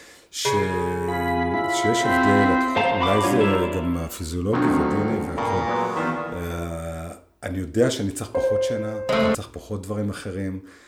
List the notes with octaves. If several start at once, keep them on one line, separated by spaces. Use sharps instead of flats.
C#3
F4 G#4 B5
E4 F4 B5
C4
C5 F5 A5 A#5
F#4 B5 D6
G3 D4 F4 C#5
D4 E4 A#4 C5 E5
D2 D#3 F3 F#3 D4
C4 C#4 D#5
G2 A#2 C#3
F#3 G#3 B3 B4
D#3 E3 B3 F4 D5 G5
C5
G#3 A3 C5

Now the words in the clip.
ש... שיש הבדל, יכול... אולי זה גם הפיזיולוגי ו-DNA והכל. Uh, אני יודע שאני צריך פחות שינה, אני צריך פחות דברים אחרים.